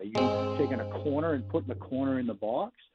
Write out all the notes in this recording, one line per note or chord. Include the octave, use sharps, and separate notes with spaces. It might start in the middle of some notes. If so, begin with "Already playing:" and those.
G2 G#3 C4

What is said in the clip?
Are you taking a corner and putting the corner in the box